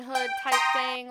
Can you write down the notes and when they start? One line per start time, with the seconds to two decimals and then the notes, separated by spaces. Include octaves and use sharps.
0.15 G5
0.52 G5 A#5 C6 D#6 A#6